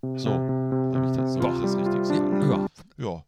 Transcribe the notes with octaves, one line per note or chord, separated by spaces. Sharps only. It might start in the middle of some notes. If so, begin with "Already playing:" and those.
C3
C3
C3
C3
C3
C3
F4
G3
F4
D4
G3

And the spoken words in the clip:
So, habe ich das, soll Boah. ich das richtig sagen? Ne? Ja, ja.